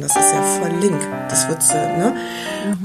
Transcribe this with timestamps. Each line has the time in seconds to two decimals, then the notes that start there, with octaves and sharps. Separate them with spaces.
0.10 G#5
0.16 D4 G4 G5
0.35 G3
0.55 G3
0.74 G3
0.93 D4
1.12 C3
1.31 C3
1.50 C3
1.69 D4 F4 F5
1.88 F3
2.08 A#3
2.27 F3
2.46 G3 D#4 D#5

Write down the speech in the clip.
Das ist ja voll link. Das wird sie, ne? Mhm.